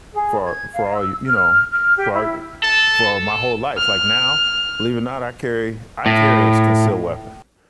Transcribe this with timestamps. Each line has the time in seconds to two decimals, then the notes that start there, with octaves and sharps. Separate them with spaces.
0.13 G#4
0.44 G#6
0.74 F5
0.95 E6
1.25 F6
1.71 F6
1.97 G4
2.13 E4
2.63 A4 A5
3.78 F6
6.06 A2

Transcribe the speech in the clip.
for for all you know for all, for my whole life. Like now, believe it or not, I carry I carry a concealed weapon.